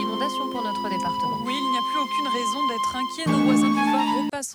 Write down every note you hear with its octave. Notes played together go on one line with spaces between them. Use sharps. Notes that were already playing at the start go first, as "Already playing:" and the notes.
Already playing: G#3 C4 F4 G#4 C5 C6
B5
C6
E3 A3 D4 C#6
G#5
A5
A#5
B5